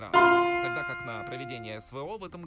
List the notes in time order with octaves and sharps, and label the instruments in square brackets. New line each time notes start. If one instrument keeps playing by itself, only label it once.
[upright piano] F4 C6